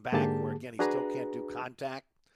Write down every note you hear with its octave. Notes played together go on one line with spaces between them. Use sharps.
G#2 D3 A#3 G4 G#4 A5
D4 F#4 G#4 B4 A#5